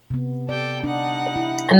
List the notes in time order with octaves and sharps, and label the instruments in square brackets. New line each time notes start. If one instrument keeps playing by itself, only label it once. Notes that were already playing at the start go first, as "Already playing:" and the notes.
[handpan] C3 B3
[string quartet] G4 A4 G5 [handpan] D5
[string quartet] G3 D#4 F#5 [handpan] D4
[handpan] E4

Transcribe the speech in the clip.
And